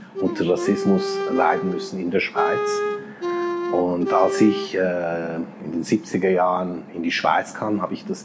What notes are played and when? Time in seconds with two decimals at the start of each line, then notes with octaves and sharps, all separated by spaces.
0.15 G4
0.24 F4
0.34 D#4
0.45 F4
0.55 F4
0.66 G4
2.35 G#4
3.21 F4
4.00 G#4
4.05 G4